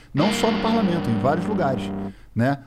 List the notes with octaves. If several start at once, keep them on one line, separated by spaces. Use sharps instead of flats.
G2 A#3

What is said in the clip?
Não só no parlamento, em vários lugares. Né?